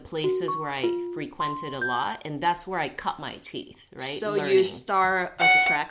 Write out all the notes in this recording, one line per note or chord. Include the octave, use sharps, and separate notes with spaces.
F#4
C#6
F4
C6
G6
F#5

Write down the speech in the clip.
places where I frequented a lot, and that's where I cut my teeth. Right. So you start as a trad